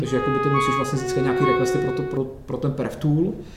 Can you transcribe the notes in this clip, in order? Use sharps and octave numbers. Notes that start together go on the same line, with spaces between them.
G#4
C#6
F#4
C#6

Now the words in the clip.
takže jakoby ty musíš vlastně získat nějaký requesty pro, to, pro, pro ten perf tool,